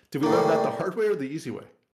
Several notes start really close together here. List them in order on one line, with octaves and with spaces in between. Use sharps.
A#3 A2 C#3 G3